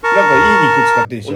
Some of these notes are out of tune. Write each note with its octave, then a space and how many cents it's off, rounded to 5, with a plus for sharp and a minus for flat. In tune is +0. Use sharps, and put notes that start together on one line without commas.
A#4 +0 A5 +0 C#6 +0